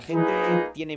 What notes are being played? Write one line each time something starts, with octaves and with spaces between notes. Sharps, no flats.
E3 A#3 D#4 G#4 B4
F3